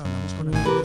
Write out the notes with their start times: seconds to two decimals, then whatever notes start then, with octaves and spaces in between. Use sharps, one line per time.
0.05 F#2
0.36 D#3
0.51 A1 A2 G#5
0.65 E3 G4 A#4 B4